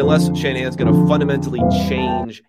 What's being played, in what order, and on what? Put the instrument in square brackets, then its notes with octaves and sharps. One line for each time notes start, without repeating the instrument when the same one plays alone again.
[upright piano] F2 D3 F3 C5
F2 D3 F3
E2 C3 G3 B3 F5
A5
G5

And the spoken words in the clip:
unless Shanahan's going to fundamentally change